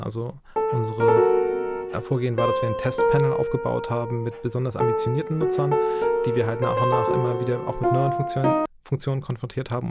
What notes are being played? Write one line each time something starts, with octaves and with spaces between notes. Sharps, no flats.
A4
A#4
A4
F#4
C5
A#4
A4
F#4
A4
A#4
C5
C5
A4
F#4
F4
D#4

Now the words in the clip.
Also unsere Vorgehen war, dass wir ein Testpanel aufgebaut haben mit besonders ambitionierten Nutzern, die wir halt nach und nach immer wieder auch mit neuen Funktionen Funktionen konfrontiert haben,